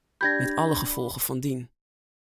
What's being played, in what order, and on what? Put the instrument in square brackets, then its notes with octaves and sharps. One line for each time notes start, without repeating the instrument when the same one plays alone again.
[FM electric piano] D4 G4 B5 [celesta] G6 G#6 A#6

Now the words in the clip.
met alle gevolgen van dien.